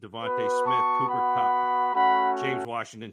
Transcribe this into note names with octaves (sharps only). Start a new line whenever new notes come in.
B3 F#4 B4
A5 C#6
F#5 B5
A3 C#4 F#4 F#5 B5